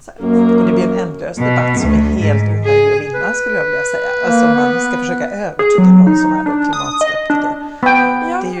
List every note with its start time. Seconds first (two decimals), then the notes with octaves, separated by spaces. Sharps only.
0.21 F#2 A#3 A#4
1.38 B2
1.80 D2
2.19 G#2
2.64 G#4
3.14 B4
4.22 A#3
4.54 B3
5.59 G#4
5.78 F#3
6.07 D#4
6.46 D4
6.73 D#6
7.01 D#5
7.30 D4
7.83 B3 G5